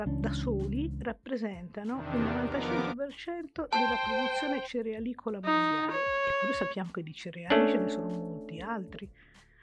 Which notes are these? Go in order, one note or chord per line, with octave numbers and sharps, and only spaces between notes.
C#2 E3 C#4 D4
E2 C3 D#3 D4
D#2 F3 B3 A#4 D6
C5 G5 A5
D#4
C#5
A3 C#4 D4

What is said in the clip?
da soli rappresentano il 95% della produzione cerealicola mondiale, eppure sappiamo che di cereali ce ne sono molti altri.